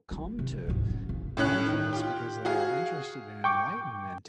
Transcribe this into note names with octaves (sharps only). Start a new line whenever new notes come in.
G3
C3
D2 G#2
F#2
C#3
A2 C#4 C#5 F#6
D#3
F4 G4
F#4 G#4 F5
G5 C#6 D6